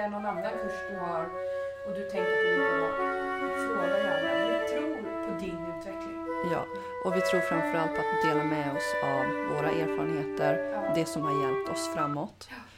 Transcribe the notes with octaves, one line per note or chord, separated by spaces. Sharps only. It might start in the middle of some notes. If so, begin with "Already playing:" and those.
G5
F#5
E5
D5
F#4 C#5
F#4
C#5
C#5
A4 D5
C#4
F#4
C#4
C#5 D5
E4
A4
E4
E4
E4
B4
B4
C#5 E5
D4
A4
D4
B4 D5
D4
G4
D4
C#5 E5
E4 E5
G4 C#6
E4
E6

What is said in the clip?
är någon annan kurs du har och du tänker att du vill gå, fråga gärna. Vi tror på din utveckling. Ja, och vi tror framförallt på att dela med oss av våra erfarenheter, Ja. det som har hjälpt oss framåt.